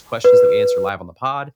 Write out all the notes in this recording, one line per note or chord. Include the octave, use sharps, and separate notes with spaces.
B4